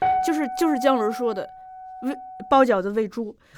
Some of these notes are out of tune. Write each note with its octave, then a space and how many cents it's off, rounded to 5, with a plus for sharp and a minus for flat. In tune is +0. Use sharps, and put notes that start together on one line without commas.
F#5 +15